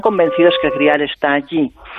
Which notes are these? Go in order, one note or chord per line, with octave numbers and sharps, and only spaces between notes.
D6
C5
C#6
C5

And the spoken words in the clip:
convencidos que el Grial está allí.